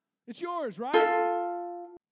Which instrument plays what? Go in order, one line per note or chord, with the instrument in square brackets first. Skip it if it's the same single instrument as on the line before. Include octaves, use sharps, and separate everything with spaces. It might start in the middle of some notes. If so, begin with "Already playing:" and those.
[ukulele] F4 A4